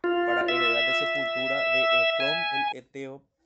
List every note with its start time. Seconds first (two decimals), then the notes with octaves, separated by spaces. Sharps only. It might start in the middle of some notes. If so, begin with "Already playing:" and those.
0.04 F4
0.49 E5
2.20 G#5